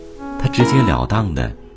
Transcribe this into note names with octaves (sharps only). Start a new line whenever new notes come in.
C#4
F#1 E4 A#4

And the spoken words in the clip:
他直截了当的